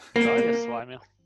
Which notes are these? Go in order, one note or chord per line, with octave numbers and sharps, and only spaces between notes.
A#3